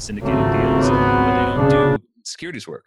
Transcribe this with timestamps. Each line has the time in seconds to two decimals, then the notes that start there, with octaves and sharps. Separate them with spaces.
0.22 G#1 C#2 F#3 A3 A#3 C4
0.83 F#3 B3
1.56 C#3 D4